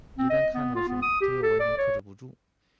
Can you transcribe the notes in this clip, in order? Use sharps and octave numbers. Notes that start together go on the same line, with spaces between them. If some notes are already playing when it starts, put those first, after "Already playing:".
C4
D#5
B3
F4
B3
D#6
G4
A4
D5
C#5